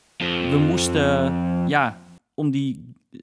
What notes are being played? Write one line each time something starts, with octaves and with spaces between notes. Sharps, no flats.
F2 F3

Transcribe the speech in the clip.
we moesten, ja, om die